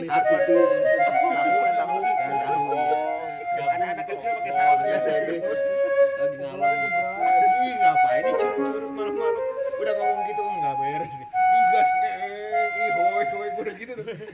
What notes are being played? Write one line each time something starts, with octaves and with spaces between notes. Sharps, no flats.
F#5
D#5
C#5
C5
C#5
D#5
F5
F#5
F5
G#5
F#5
F5
G#5
G#5
F#5
F5
F5
F#5
D#5
C#5
F5
F#5
F#5
F#5
D#5
C5
A#4
G#4
C#4
G#4
A#4
C5
C#5
C5
C#5
D#5
F#5
G#5
F#5
F5